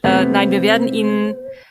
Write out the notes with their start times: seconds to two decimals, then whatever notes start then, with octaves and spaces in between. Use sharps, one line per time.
0.04 C3 A3 B3 C5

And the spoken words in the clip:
Äh, nein, wir werden ihn